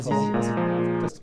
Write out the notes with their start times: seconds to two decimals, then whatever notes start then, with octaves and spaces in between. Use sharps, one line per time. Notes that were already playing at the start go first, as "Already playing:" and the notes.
0.11 G#3 A#5
0.34 A#2
0.57 F3
0.79 A#2